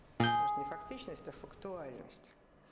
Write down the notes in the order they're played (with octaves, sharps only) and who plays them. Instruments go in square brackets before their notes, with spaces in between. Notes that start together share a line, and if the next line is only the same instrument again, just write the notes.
[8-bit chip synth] A#2 G6 [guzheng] G#4